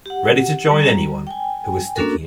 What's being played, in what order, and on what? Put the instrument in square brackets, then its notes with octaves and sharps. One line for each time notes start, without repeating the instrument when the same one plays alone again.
[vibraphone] G4 F#5
G3 A#5
G5 G#5
A#3 C#4 D4 F#4 A4 A#4